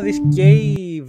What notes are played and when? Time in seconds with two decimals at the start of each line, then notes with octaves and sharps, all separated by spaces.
0.02 D4
0.24 D3
0.46 D3